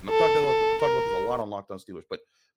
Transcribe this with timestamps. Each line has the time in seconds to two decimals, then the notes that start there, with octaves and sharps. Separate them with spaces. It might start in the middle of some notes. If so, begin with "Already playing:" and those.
0.10 A4
0.46 A4
0.82 A#4